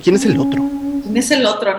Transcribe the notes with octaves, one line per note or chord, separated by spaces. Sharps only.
C4
C#4